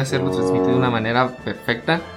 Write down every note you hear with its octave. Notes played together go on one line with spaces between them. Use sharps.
F#2